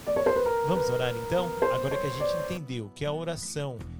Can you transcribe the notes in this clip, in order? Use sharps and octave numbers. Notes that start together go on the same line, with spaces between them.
D5
C#5
C5
B4
A#4
B4
C5
C#5
D5